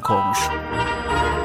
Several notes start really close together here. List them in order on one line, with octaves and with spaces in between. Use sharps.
D#6 E6 B5 G5